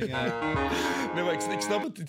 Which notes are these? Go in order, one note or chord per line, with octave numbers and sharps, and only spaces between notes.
A#2
D#3
C#3
F2
F2
G#2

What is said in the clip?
dingen. Nee, maar ik, ik snap het.